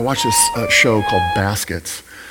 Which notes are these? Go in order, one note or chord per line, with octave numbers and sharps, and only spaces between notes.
A#5
D5
G#5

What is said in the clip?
watched this uh, show called Baskets,